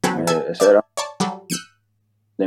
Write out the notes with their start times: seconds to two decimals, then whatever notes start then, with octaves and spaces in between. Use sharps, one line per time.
0.04 F#3 C4 C#4 F#4 A4 B4
0.27 A4 E5 G#5
0.60 D5 E5 A5 G#6
0.97 C#5 D5 A5
1.20 F#3 G3 A4
1.50 E6 F#6 G6 C#7 D#7